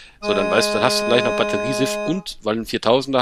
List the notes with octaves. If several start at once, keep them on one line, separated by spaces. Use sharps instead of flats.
G#3 D#6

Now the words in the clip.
So, dann weißt du, dann hast du gleich noch Batteriesiff und, weil du einen 4000er